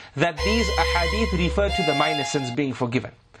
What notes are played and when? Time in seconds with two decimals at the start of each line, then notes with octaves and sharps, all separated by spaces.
0.39 C#2 B4 C6
1.72 F5 G#5